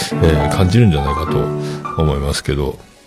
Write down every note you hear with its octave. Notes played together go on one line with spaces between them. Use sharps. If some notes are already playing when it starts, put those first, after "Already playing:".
Already playing: G5
D3 A3
E5
F#5
G5
C6
D6
D3 F#3 A3 E6
D6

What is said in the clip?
えー感じるんじゃないかと思いますけど、